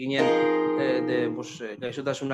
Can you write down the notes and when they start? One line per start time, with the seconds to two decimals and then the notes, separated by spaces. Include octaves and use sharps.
0.18 F3 C4 D#4 G#4 A#4 C5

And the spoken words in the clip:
ginen eh, de, eh, gaixotasun